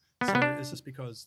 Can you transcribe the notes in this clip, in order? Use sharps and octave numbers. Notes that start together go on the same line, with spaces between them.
B3
G3
B3
D4